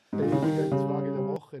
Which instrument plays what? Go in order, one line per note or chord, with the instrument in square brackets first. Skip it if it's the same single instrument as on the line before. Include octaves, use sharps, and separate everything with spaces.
[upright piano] G#2 [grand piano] G3
[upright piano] A#2
[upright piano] C#3 [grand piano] G4
[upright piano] D#3 [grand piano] G3
[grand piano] G4
[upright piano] C#3 [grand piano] G3
[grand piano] G3
C#4
G3